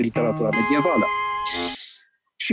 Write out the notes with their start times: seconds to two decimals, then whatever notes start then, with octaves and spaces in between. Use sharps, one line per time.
0.16 D#3
0.53 G#4 C6
1.51 F2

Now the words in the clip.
literatura medievală. Și,